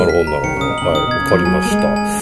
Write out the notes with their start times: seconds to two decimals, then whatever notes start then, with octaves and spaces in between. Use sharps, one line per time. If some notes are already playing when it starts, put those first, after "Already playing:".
Already playing: F6
0.09 B6
0.27 A#5
0.44 D#3 C#7
0.56 C#3
0.61 D#6
0.69 B2
0.78 C#3 F#7
0.94 D#3 D#6
1.07 B2
1.11 G#6
1.20 C#3
1.28 F3 G#6
1.45 F#3 G#5
1.63 A#3 G#5
1.71 G#3
1.79 G#5
1.96 G#5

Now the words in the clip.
なるほど、なるほど。はい、わかりました。